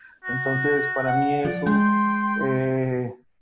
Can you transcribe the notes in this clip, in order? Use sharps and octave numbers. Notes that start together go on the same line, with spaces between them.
F#4
F#5
F3 D5
G#3 G5 C6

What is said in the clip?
Entonces, para mí es un eh,